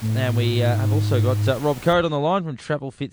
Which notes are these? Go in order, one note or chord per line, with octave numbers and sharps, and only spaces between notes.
A2
G#2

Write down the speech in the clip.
And we uh, have also got uh, Rob Code on the line from Travel Fit